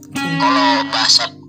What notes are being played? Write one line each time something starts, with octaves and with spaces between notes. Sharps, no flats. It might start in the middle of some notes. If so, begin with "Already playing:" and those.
C#4 G#5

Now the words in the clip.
Oke. Kalau bahasa